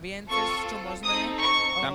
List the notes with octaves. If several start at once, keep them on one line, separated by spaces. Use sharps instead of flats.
C4 F4 A4 C#6
C4 D#4 A4 D#6
C#6